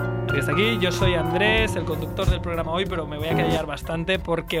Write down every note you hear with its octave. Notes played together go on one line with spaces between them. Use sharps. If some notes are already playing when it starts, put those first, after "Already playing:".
Already playing: A#1 A#2 F#3 F6
F6
D#6
B5
F#5
G#5
G#1 F#2 F3 A#5
D#2 D#3 G#3 B3 F#5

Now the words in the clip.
Merck está aquí. Yo soy Andrés, el conductor del programa hoy, pero me voy a callar bastante porque